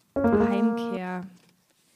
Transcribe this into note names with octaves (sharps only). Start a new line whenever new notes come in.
C#4
A#3
G#3
A#3